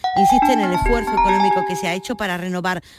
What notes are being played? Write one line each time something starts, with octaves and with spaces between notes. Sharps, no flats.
F#5
G5
G#5
D4 A5
B3
A5
G4
B3 A5
A#5
G4 A5
G#5
G4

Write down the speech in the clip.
insiste en el esfuerzo económico que se ha hecho para renovar